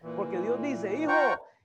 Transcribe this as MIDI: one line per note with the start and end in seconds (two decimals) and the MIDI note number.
0.02 1.07 46
0.02 1.07 52
1.08 1.34 65
1.08 1.34 72
1.08 1.34 78
1.08 1.34 79
1.08 1.34 82
1.08 1.34 85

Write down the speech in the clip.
Porque Dios dice, hijo,